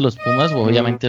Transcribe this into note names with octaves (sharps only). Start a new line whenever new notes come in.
D#5
B2